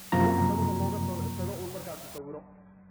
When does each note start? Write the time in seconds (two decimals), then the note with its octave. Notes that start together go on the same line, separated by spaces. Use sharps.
0.12 F#2 C3 F3 A#3 A#5